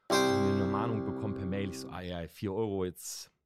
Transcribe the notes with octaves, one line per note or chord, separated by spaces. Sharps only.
C2 C5 G5